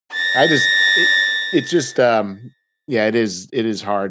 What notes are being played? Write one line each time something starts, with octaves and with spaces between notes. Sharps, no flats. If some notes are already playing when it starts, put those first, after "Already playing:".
A6 A#6